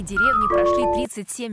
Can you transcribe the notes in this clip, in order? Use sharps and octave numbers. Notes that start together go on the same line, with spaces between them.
F6
E6
D#6
D6
F4 A4 D5 C#6
C#6
A5